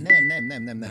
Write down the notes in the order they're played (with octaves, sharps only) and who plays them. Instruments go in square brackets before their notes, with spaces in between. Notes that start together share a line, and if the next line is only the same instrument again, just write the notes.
[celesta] B6